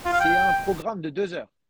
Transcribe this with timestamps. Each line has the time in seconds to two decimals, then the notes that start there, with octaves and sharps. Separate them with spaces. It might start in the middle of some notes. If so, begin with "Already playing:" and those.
0.05 F4
0.13 F5
0.20 G5